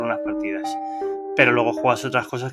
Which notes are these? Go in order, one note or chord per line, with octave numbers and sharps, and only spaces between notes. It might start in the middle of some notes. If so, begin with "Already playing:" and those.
Already playing: D#4 D5
D#4
G5
G4
D#4
D#5